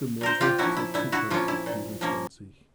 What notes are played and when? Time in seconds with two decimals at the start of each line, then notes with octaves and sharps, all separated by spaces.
0.21 A#2 A#4 C5
0.41 F4 G4
0.58 F3 A#3 C#4 E4 F#4
0.77 E4
0.94 A#2 E4
1.12 E4 F#4
1.31 F3 A#3 C#4 F4
1.48 E4
1.66 A#2
2.01 F3 A#3 C#4